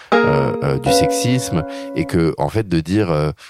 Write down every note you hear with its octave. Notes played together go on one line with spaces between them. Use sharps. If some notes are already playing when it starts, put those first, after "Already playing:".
A#3 G#4 A#4
C#4 B4 F5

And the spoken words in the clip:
euh, euh, du sexisme, et que en fait de dire euh,